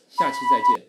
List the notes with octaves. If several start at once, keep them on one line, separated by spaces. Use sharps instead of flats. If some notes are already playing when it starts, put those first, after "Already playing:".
B5